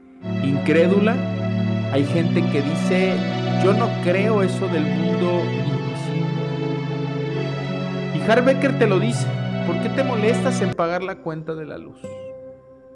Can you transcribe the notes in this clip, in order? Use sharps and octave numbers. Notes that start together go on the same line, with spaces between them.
A2 F#3 E5
E5
B2 F#3 D5
E5
F#5
B2 F#3 E5
A4
C#3 E3 A4
C#3 F#3 E5
E5
B2 F#3 F#5
E5
D5
E5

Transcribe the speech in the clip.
incrédula, hay gente que dice, yo no creo eso del mundo invisible. Y Harbecker te lo dice, ¿por qué te molestas en pagar la cuenta de la luz?